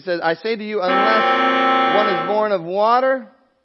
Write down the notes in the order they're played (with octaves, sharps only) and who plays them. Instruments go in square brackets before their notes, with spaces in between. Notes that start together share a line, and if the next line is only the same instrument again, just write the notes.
[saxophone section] A#2 F#3 C4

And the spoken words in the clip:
says, I say to you, unless one is born of water